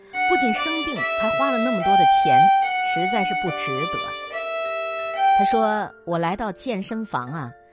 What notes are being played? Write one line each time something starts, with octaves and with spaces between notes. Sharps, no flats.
F#5
D5
E5
G5
G5
F#5
D5
E5
G5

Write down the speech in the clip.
不仅生病，还花了那么多的钱，实在是不值得。他说：“我来到健身房啊，